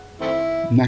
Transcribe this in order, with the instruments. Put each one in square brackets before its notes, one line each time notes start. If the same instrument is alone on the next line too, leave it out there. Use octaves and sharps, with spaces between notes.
[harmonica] A3 C4 E4